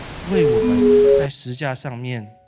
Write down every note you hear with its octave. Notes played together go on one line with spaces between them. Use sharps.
A4
B3
G#4
G#4
C#5